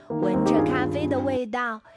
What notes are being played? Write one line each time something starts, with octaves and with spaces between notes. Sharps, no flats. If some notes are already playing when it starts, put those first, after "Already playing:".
D#3 A#3
A#3
D#2 C4 D#4
D#4 G4
G2 F4 G#4
G2
G2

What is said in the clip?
闻着咖啡的味道，